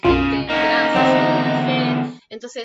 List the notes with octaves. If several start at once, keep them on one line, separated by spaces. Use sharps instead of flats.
B1 F#2 C#3 F4
A#3 C#4 D#4
E2 D3 F#3 C4